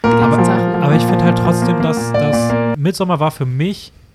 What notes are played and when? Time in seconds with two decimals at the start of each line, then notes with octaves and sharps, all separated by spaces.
0.04 A#2 A#4
0.21 A#2
0.38 F3
0.57 F3
0.74 F3
0.92 A#2
1.09 F3
1.26 A#2
1.45 F3
1.62 A#3
1.80 A#3
1.97 A#2
2.14 A#2 D5
2.33 A#2
2.50 A#3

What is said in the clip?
die ganzen Aber- Sachen. Aber ich finde halt trotzdem, dass das Midsommar war für mich